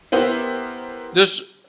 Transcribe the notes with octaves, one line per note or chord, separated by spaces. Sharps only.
B3 E4 G4 A#4 C5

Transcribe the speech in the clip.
Dus